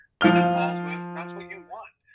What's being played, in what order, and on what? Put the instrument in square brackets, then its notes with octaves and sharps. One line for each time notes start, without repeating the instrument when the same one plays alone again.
[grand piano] F3 F5 F6 G7